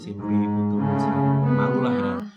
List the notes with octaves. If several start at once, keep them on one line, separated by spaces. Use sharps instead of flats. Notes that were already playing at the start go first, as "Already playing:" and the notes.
G#2
C#3 A3
B3